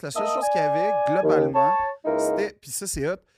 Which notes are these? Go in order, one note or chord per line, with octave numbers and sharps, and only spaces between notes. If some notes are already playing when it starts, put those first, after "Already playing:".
A#3 D#5 E5 A5 D#6
D5 G#5
D#2
C#5 A5
C#2 G#3 A#3 D#4 E4 A#4